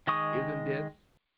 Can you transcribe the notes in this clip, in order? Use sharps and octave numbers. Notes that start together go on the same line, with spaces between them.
D#3 G#3 D#5 C#6 D#6